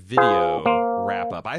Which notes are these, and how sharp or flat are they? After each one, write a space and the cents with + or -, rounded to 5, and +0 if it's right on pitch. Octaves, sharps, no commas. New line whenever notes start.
F4 +0 G#4 +0 C5 -45
A#3 +0 C5 +0